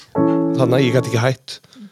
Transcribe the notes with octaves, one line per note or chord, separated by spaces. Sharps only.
E3 C#4 A4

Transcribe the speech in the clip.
þannig að ég gati ekki hætt.